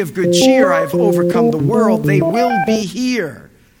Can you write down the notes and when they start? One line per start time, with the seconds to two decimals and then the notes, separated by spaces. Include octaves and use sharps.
0.24 F3
0.42 C4
0.63 C#5
0.93 F3
1.34 A#3
1.60 C#3
1.74 A3
2.04 D3
2.22 E4
2.34 F5
2.50 G5
2.68 A3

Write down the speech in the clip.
of good cheer. I have overcome the world. They will be here,